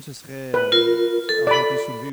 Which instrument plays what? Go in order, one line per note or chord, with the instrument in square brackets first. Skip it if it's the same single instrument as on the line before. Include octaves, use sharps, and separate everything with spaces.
[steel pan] B4
[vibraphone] F4 A#4
A4
[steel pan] D5 B5